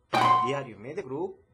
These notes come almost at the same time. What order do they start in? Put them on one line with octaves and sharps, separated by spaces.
G5 F#5 B5 C6